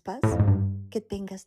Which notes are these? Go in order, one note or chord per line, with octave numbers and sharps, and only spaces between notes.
A2
F2
G#2
G2